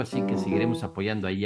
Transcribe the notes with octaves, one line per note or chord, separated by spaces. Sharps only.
G2 G3
F#2 F#3
E3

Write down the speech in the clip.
así que seguiremos apoyando ahí